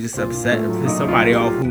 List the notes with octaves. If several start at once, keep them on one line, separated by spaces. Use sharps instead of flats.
A#2 F4
A#2
A3
F#3
A#2 D#4
A#2
F4
A3
G4
F#3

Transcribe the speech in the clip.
just upset or piss somebody off. Who